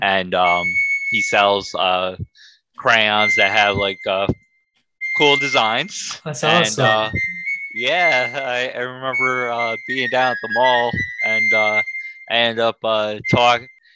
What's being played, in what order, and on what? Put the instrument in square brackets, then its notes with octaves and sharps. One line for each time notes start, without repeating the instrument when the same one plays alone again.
[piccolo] C#7
C7
C7
A#6
C7
C#7
C7
B6
C7
C#7
C7
A#6
B6
A#6
G#6
G#6
B6
A#6
B6
C7
C7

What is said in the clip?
and um, he sells uh, crayons that have like uh, cool designs. That's and, awesome. Uh, yeah, I, I remember uh, being down at the mall, and uh, I ended up uh, talk.